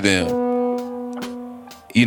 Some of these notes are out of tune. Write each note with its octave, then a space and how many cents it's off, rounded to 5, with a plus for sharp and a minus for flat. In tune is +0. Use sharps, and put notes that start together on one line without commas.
B3 -10
B3 -15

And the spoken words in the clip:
them, you